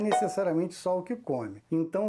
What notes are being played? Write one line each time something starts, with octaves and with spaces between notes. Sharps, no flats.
D#5 F#5